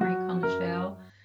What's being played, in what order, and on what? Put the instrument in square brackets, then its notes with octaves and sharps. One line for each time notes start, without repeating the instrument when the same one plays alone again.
[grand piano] F#3 F#4
F#2 A#4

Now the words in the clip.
Maar je kan dus wel